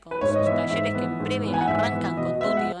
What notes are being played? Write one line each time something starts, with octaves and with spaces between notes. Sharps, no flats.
B4
G#2 C#5
D#5
E3 B3 E5
G#2 E5
E3 B3
G#2
E3 B3
G#5
F#5
G#2 E5
E3 B3
B2 D#5
G#3 B3 E5
F#5